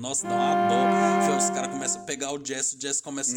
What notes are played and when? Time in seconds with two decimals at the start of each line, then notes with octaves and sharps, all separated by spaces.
0.23 G3 F4